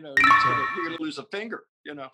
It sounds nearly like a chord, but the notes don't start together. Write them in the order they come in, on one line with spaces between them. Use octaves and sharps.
A#6 D7 E6 A6 C#6